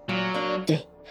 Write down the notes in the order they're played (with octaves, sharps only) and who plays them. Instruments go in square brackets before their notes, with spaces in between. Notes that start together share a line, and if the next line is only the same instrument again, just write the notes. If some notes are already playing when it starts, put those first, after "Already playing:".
[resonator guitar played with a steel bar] A#2 [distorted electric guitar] F#3
[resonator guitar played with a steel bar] A#3 D4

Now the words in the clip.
对，